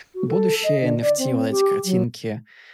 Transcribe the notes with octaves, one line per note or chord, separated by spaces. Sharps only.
F#4
A4
D#5
D3
D5
C4
G4
F#3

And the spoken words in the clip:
будущее, NFT, вот эти картинки,